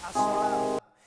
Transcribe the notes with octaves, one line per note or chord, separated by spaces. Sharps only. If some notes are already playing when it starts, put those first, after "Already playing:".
C3 D#3 G#3 G#4